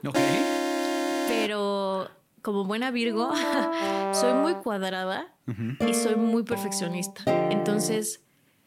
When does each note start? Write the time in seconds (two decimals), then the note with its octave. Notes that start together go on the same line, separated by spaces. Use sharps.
0.15 C#4 D#4 F4
3.03 E4
3.43 D4
3.82 G3
4.15 D#5
5.80 A3 A#3 D5
6.52 G3
7.27 D3 F3 G4 D#5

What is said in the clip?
Ok. Pero como buena Virgo, soy muy cuadrada y soy muy perfeccionista. Entonces,